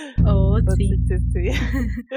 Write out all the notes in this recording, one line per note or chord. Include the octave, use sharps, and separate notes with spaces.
A#1 E2